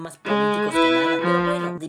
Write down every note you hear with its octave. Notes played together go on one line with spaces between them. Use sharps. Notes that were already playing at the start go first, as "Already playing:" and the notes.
G#3
E4 B4
F3